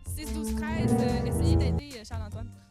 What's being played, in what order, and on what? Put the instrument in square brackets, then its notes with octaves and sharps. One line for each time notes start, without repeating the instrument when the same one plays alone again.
[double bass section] A3
F1 A#1 A#2 G3 A#3 B3
E2 A2